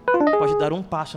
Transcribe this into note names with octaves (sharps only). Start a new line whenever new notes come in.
B4
F4
D4
D#5
G#4